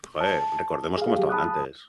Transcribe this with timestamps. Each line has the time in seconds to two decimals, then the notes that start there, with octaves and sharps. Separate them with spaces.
0.21 A5
0.98 G#4 F5
1.16 F#3 G4
1.29 A5 B5 D#6 F#6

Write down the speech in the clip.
Joder, recordemos cómo estaban antes.